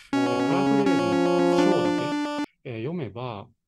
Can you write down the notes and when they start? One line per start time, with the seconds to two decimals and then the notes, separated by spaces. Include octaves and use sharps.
0.13 B2 C#4
0.49 C#3
0.86 F3 C#4
1.58 D4